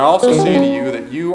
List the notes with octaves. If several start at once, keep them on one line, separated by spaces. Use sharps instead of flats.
B3
D#3
G4
F#3
C#4